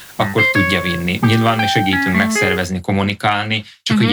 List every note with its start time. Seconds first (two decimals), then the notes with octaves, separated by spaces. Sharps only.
0.19 G2
0.38 C5
0.55 C#5
1.23 G4
1.59 G5
1.93 C#4
2.14 A3
2.35 G#4